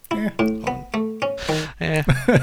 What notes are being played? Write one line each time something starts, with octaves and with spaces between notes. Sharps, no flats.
E4
A2
B3
A3
C#4
D#3